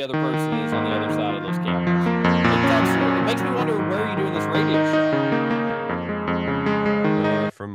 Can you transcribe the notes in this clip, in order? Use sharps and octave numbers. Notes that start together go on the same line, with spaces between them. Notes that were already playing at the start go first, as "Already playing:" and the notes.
D#3
D#3
A#3
G#2
G#2
D#3
F4
F3
F2
F3
A#3
F2
A#2
C#4
F#3
C#4
A#2
F#3
D#3
G#2
G#2
D#3
G#2
D#3
D#4
D#4
C#3
A#3
A#3
A#3
F2
G#3
F2
C#3
G#3
G#3
D#3
D#4